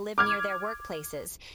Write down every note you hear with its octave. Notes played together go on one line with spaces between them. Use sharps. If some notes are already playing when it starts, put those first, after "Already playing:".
D6 F6 G#6